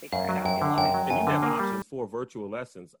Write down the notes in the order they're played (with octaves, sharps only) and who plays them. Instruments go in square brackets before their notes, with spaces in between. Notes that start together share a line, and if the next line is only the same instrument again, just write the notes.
[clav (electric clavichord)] F#2 [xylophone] F5
[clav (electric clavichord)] F#3
[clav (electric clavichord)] F#2 [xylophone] G5
[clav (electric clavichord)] D3
[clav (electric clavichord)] F#2 [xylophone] G5
[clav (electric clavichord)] F#3
[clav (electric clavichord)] F#2 [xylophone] G#5
[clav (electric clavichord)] D3
A#3
G3